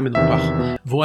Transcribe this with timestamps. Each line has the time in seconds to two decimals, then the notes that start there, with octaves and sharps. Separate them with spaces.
0.15 E2 C3 D#3 E5
0.59 B2